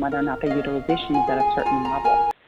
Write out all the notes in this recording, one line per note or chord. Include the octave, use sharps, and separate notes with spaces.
A#4
D#5
C#4 F5
F4 F#5
G#5
G#4
G#5
A#5
F4 G#5
A#5
A#4 G#5